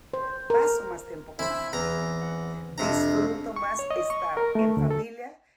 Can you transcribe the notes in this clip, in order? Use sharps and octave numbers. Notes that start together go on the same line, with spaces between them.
C5
A#4
C4 E4 G#5 B5
E2 A#5
F#5
F2 C3 D4 A#5
G#3 G4
C#6
C#5
D#5
C#6
A#4
A3
D2
A4